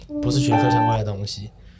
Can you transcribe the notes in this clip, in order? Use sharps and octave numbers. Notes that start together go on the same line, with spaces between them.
D4
G5 A5